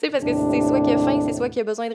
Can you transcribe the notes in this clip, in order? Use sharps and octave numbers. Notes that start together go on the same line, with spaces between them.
D#2 A2 C3 D4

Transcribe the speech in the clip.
Tu sais, parce que c'est soit qu'il a faim, c'est soit qu'il a besoin de